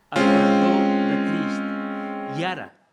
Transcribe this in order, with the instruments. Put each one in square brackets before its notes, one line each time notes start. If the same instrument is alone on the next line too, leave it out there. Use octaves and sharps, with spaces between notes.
[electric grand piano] G#3 C4 C#4 F4